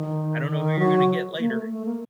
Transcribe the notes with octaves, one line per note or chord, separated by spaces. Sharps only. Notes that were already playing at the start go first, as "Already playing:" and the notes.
Already playing: D#3
D#3
F#3
A#3
A3
A3
A#3